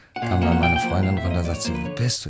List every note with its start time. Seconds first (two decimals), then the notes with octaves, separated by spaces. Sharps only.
0.16 F#5
0.22 A#2 F5
0.31 F#5
0.42 F3 A#3 F#5
0.52 F#5
0.62 A#2 G5
0.76 G5
0.83 F3 A#3
0.90 F#5
1.03 A2 F5
1.17 E5
1.23 F3 A#3
1.31 D#5
1.44 A2 D5
1.54 C#5
1.65 F3 A#3 C5
1.75 B4
1.85 D3 C#5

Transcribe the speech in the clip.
kam dann meine Freundin runter, sagt sie, wo bist du?